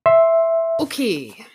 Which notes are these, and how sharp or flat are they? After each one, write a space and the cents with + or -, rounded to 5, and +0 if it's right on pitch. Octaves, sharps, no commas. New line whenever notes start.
E5 +0 C6 +10